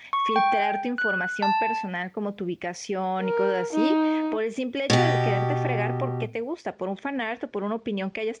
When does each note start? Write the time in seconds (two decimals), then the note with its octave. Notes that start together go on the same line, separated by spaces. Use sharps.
0.13 C#6
0.36 G5
0.98 F#6
1.42 A5
3.20 A#4
3.73 D#4
4.90 B2 G4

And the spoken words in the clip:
filtrar tu información personal, como tu ubicación y cosas así, por el simple hecho de quererte fregar por qué te gusta, por un fanart o por una opinión que hayas